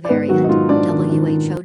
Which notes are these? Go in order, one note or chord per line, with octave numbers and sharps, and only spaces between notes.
D5
G#2 B3 B4
D#3 F#3 F#4
D#4
G#2 F4
G#2 D4 D5
D#3
D#3
D#3